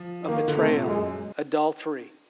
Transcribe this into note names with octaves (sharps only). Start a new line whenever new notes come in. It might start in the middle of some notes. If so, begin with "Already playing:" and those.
Already playing: F3
D#3 A#3
D3
C3 A3
A#2
F#2 G#3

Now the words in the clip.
of betrayal, adultery,